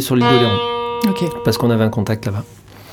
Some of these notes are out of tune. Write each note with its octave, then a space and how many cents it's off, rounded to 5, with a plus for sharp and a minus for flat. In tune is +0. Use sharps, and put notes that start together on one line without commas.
A#3 +35